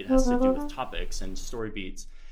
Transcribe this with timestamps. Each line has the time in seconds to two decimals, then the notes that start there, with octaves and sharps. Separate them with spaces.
0.08 C4
0.24 B3
0.40 C4
0.55 D4